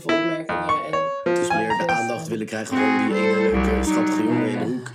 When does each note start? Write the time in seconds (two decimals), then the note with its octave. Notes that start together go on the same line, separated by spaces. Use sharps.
0.09 E4
0.49 F2
0.69 C#6
0.93 C#5
1.26 F3
1.50 G#5
1.70 A#5
1.89 G5
2.72 C4 F#4 G#4
3.10 G3 A4 C5
3.51 C2 F#3 G3
3.86 F#3 G3 D#4
4.27 B2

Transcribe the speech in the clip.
veel opmerkingen en. Het is meer de aandacht en- willen krijgen van die ene leuke, schattige jongen in de hoek.